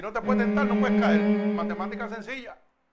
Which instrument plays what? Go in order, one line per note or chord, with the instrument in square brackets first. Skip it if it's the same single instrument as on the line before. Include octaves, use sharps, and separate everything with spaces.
[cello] G3 G#3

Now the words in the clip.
no te puede tentar, no puedes caer. Matemática sencilla.